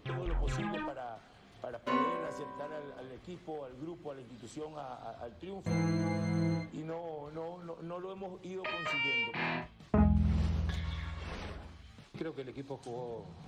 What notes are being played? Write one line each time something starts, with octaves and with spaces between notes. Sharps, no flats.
C3
F1
C3
G#3
D#4
G3 B3 C4 B4 C#5
G#2 E3 C7
D#5
A#4
E2 B2
B1 E2 G#3